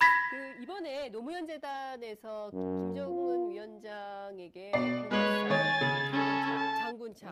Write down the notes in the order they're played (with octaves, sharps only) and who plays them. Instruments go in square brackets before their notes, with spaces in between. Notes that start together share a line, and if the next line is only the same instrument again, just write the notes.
[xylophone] B5 G#6 A#6 B6
[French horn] F#2
F4
[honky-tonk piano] B2 D5 C7
[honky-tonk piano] G#3 F#7 [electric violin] B4 C#5
[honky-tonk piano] D#3 C#5 [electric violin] G#5 A6
[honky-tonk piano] C#3
[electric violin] C#4 A4
A5